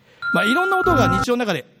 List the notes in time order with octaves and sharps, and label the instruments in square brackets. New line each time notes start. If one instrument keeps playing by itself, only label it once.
[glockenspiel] F6
[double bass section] A1 B2 C4 [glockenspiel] E6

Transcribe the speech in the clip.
まあいろんな音が日常の中で、